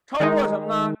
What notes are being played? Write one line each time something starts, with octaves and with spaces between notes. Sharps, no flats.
D#3 G#3 D#4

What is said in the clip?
超过什么呢？